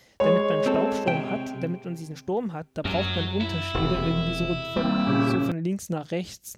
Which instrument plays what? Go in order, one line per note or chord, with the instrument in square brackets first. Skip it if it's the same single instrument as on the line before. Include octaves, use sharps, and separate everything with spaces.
[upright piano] G#3 C#5
[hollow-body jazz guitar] C4 A4
C3 G5
[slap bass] F#2 [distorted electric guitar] F#3
[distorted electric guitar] E4
[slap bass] E1 C3
[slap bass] G3 [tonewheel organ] A#3 C4
[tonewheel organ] A#2 C#4 G4 [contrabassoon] C#3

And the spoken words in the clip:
damit man einen Staubsturm hat, damit man diesen Sturm hat, da braucht man Unterschiede irgendwie so von so von links nach rechts.